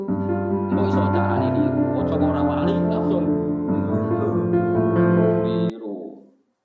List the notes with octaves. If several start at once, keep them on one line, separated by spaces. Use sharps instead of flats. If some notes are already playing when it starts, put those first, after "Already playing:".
Already playing: G3
G2
F4
G3
G2
G2
F4
C3
D4
D4
F2
D4
D4
F3
A3
D3
D3
D3
G2
A2
F4
F3
F4
A2
F3
A3
F3